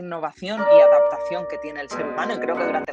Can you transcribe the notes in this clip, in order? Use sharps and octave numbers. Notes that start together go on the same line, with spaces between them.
A#4 D5
B2 G#3
F#2 G#3 F#5